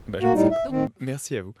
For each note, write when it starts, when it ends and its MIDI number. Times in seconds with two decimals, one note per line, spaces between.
0.21 0.33 58
0.21 0.33 66
0.34 0.48 45
0.34 0.48 55
0.34 0.48 63
0.51 0.64 76
0.70 0.84 51
0.70 0.84 60